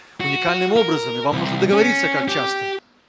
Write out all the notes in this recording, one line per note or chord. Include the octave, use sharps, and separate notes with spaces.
F#4
A#4
C2
C#4
G4